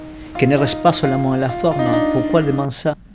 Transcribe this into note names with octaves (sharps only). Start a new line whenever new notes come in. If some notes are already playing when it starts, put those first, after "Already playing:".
Already playing: D#4
F4
D#4
F4
F4
F4
D#4
D4
D#4